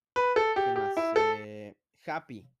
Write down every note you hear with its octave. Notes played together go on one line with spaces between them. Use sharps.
B4
A4
G4
G4
E4
A4